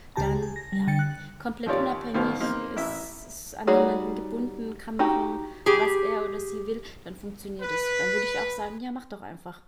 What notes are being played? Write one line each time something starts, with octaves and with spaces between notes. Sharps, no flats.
C#2 C#3 G4 A5 A#5
G#4
A#6
G3 A#6
D3 G5 A6 C#7
F#6
D#2 D#3 F4 G4 C#5 D5
A1 B2 D#3 C5 F5 F6
A#3 C4 D#4
A1 E4 E5
G3 D#4 F#4 G#4 C#5
D#4 F#4 G4
G4 G#4
B4